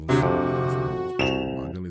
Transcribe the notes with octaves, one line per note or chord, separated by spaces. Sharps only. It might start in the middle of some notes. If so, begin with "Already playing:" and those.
D2 C3 F#3 G4
F2 F#4
C2 E7 F7